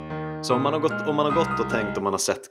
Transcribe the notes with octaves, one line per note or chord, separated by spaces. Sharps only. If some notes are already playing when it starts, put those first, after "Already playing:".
Already playing: D#2
D#3
A#2 D#6
G#3 F6
C2 D#6
F6
D#6
G#3 F6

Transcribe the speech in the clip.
Så om man, har gått, om man har gått och tänkt och man har sett